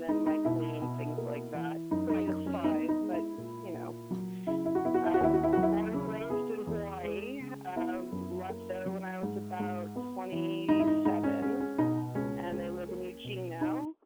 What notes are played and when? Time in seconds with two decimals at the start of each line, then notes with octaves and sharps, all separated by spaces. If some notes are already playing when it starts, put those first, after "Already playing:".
Already playing: B3
0.08 G#3 D#4
0.26 D#4
0.45 B2 E4
0.82 B2
1.18 A#3
1.54 E3
1.91 F#2 D#4
2.10 D#4
2.27 F#2 D#4
2.46 C#4
2.64 B3 D#4
2.89 D#4
3.01 G#3
3.13 E4
3.38 A#2
3.74 A#2
4.11 F#3
4.47 C#3 E4
4.65 E4
4.75 F#4
4.84 B3 E4
4.94 F#4
5.05 E4
5.14 F#4
5.20 D#2 E4
5.34 F#4
5.43 E4
5.53 F#3 F#4
5.63 E4
5.94 C#3
6.30 B3 G#4
6.67 E2
7.03 G#3
7.40 C#3
7.76 B3 E4
8.12 F#2
8.49 A#3
8.86 F#3
9.23 G#2
9.59 G#2
9.96 B3
10.32 E3
10.69 G#2 D#4
10.80 E4
10.87 D#4
11.05 G#2 D#4
11.23 C#4
11.42 G#3 C#4
11.60 C#4
11.78 B2 D#4
12.15 C#2 C#4
12.52 C#2
12.88 A#3
13.24 B2
13.61 D#4